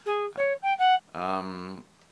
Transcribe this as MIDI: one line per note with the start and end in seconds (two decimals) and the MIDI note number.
0.06 0.25 68
0.37 0.53 73
0.63 0.74 79
0.79 0.95 78